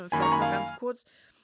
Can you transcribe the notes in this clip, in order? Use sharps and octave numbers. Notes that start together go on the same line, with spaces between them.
F#2 D#3 A#3 G#5 B5
A#5 C#6
G#5 B5
F5 G#5